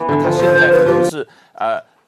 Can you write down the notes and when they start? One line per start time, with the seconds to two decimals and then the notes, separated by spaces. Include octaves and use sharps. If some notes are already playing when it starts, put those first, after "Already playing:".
Already playing: E3 B3
0.09 D3
0.24 F3
0.39 F3 C5
0.56 F3
0.70 F4 B4
0.86 F3 G4